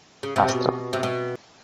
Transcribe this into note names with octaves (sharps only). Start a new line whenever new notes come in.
C#3
C3
B2
C3
B2